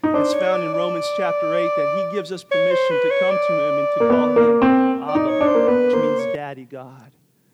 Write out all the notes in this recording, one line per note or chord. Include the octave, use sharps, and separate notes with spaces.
D#4
D4 C5
C#5
D5
D5
C#5
C5
B4
C#5
D5
A#3
B3
A#3
C4
D5
D#4
C#5
D4
C5
A#3
B3 B4
A#3 C5
C#5